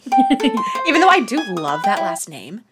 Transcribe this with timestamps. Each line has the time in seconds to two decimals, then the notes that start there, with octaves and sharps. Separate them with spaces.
0.12 G5
0.40 A4
0.57 C6
0.75 C5
0.94 C5
1.11 D6
1.37 G#5
1.57 D#6
1.68 B4
1.84 G5
1.97 E4